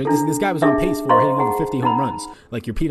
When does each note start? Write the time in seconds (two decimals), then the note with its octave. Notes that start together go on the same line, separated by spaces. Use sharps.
0.05 D4 E4 A4
0.62 D4 D#4 G4 G#4 E5 D6
1.09 C5 D#5 F5 A#5 C6 C#6
1.38 D#4 G#4 F#5 A#5
1.83 D#4 F#5 A#5 B5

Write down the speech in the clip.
Right? This, this guy was on pace for hitting over 50 home runs, like your Pete